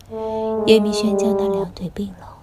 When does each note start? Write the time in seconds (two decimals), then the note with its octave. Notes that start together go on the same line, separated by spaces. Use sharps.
0.11 A3
0.58 G#3
1.04 G3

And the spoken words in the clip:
叶明轩将他两腿并拢，